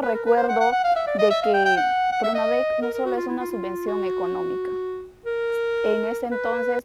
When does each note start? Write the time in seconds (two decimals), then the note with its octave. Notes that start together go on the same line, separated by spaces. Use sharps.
0.02 B4
0.14 A#4
0.26 B4
0.37 C5
0.49 F#5
0.60 F#5
0.72 F#5
0.84 F5
0.96 E5
1.07 D5
1.19 D#5
1.30 E5
1.42 F5
1.54 G5
1.65 G5
1.77 F#5
2.12 F#5
2.24 E5
2.35 D#5
2.82 A#4
2.93 A#4
3.05 F#4
3.16 F4
3.28 E4
3.40 F4
3.51 F4
3.87 F#4
5.26 A#4
6.31 B4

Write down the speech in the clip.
recuerdo de que Pronavec no solo es una subvención económica, en ese entonces,